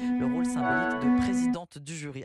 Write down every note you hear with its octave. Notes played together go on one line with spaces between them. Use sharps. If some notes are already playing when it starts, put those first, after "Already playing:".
Already playing: B3
E4 A4 C#5 F#5
B3